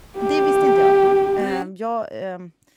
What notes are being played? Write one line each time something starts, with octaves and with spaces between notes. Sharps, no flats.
G4